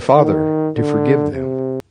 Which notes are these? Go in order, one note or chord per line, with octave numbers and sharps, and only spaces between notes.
D#3
D3
C3